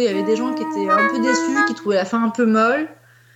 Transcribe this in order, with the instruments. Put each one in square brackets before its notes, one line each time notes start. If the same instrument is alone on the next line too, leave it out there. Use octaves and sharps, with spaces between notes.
[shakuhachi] D#4
[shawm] D#5
[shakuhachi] G#4 [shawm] C#5
[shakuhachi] E4
[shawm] B4
G#4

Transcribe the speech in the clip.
Il y avait des gens qui étaient un peu déçus, qui trouvaient la fin un peu molle.